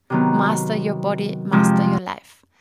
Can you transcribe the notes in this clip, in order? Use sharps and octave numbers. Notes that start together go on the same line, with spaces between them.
C3 D#3 F#3 B3
F2 C3 F3 G#3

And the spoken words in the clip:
Master your body, master your life